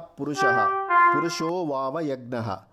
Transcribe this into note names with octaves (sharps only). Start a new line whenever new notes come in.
G4
F4